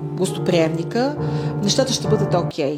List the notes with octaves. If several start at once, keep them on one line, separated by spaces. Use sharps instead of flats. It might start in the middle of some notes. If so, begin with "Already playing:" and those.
Already playing: D#2 D3 F3 G4
D#2 D3 F3 G#4
A#4
G#4
F1 D#2 D3 A#4
F1 D#2 D3 D5